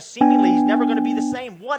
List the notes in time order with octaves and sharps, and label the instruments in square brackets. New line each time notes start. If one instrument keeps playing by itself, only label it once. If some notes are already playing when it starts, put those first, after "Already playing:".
[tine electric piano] B3 D4 G5 G#5